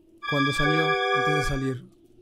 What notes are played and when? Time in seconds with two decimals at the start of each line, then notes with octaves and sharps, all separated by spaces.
0.20 D6 G#6
0.63 G4 B4 F#5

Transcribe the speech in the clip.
cuando salió, antes de salir,